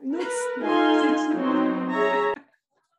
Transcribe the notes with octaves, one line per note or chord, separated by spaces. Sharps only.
A#4 B4
D#4 F4 A4 F5 G#5 C6
F#3 B3 C4 D#4
G#4 C#5 E5 A#5